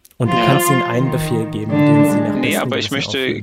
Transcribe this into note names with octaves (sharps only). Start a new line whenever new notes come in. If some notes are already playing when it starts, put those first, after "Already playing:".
F3 F4
D#3
D3 D4
G#3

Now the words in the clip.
Und du ja. kannst ihnen einen Befehl geben, den sie nach Nee, aber ich möchte auffüllen.